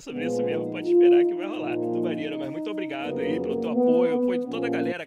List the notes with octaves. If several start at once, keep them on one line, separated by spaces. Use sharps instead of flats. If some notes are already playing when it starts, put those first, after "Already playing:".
A#2 F3 G#3 B3
D#4
F4
D#4
A#2 F3 A#3
F2 C#3 F#3 A#3 B3
A#3
B3
B3
A#2 F3 A#3 C#4